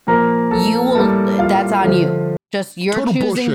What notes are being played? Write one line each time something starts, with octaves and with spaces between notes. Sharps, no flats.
A#2 F3 A#3 A#4 A#5
A4 A5
A2 G3 A#3 A4 A5
F4 F5
D3 F3 A3